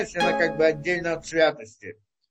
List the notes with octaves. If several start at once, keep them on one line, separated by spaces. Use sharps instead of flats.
A3 C#4 G#4 C#5 E5 G#5